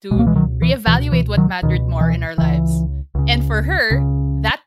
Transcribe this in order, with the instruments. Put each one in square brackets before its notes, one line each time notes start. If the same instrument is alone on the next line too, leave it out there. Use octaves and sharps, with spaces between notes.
[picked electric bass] B2 G#3
C#2 A#3
E3 G#3
D#3 F#3
E3
C#2 B2 E3
E3
D#3 F#3
C#2 B2 D#3
E3
C#2 C#3 E3
C#2 C#3
C#2 C#3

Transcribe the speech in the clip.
to reevaluate what mattered more in our lives. And for her, that